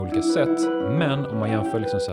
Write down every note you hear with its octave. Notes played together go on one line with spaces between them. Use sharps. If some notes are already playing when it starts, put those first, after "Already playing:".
Already playing: D4 F#5
E4
B4
E4 F#5
B4
C#4
G4
B4
C#4
F#5
E4 G5
G4
B4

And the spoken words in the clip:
olika sätt. Men om man jämför liksom så